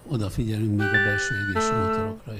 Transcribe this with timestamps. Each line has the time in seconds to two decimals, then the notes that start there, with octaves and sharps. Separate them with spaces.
0.80 G4 F#6
0.94 A6
1.55 A3 E6